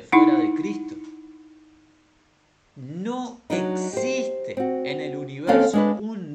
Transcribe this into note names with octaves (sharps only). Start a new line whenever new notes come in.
D#4 E4 F#5
F#3 D4 D#4
G4 C5
C4 F#4
D#2 A#3 C4 C#4 A4 F5
G#3 D4 B4